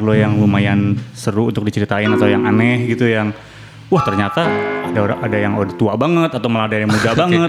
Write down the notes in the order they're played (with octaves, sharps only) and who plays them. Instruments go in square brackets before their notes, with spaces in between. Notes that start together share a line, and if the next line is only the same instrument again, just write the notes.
[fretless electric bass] A#2 C#3 G#3
[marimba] B3 C#4 D#4 F#4
[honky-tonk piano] G#5 D6 E6
G#1 G#3 E4
F2